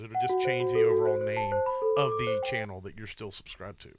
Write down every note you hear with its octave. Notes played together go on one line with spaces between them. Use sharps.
F#5
F#4
C5
F#4
A4
F#4
C5
C5
A5
C5
B5
A4
D6
D6
C5
G5